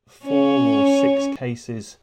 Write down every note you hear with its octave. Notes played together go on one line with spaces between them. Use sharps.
C#4 C#5